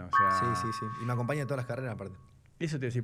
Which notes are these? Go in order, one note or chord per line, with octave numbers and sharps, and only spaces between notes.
C#6 D#6 G6 A6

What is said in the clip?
O sea. Sí, sí, sí. Y me acompaña en todas las carreras, aparte. Eso te decía.